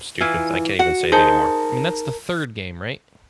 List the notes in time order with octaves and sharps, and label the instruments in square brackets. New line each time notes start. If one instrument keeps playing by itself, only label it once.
[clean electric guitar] E3 [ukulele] E4 F4 G#5
[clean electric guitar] F#4 [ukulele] F#5
[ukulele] D#4 G#4 C5 [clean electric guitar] A#4 A5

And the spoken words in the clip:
Stupid. I can't even say it anymore. I mean, that's the third game, right?